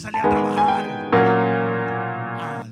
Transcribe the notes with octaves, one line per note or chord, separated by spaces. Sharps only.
A5
D#3 G#3 B3 G#5
G#5
G5
A#2 F#3 A#3 C#4